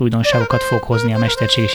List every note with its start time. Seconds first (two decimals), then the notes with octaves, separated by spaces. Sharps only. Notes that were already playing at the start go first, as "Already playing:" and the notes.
0.24 D5
0.32 C5
0.41 A#4
0.49 C5
0.91 A#4
1.14 C5
1.28 A#4
1.36 C5